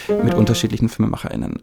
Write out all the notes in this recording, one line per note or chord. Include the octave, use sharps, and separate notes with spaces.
G#3
A#3
F3